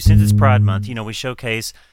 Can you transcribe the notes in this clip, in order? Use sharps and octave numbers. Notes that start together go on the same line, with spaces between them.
G#2